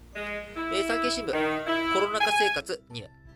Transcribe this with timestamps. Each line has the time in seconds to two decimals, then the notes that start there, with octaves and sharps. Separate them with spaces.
0.15 G#3
0.57 E4
1.34 D#3
1.67 E4
2.21 G#5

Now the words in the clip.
え産経新聞、コロナ禍生活2年、